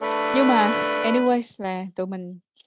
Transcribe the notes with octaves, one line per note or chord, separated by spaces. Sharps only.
A3 D4 B4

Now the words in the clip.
Nhưng mà anyways là tụi mình